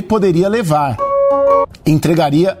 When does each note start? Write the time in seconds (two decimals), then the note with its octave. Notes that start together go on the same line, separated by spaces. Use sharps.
0.98 C#5
1.30 C#4
1.47 A#4 C#6